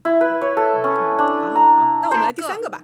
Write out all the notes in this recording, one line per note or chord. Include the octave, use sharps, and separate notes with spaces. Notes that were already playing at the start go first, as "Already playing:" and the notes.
E4
B4
C#5
A4
C#4
D4
A#5
C5